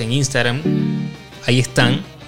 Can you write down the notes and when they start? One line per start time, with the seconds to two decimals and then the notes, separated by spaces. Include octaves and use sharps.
0.65 D3 F#3 A3 D4 F#4
1.81 F#3 A3 D4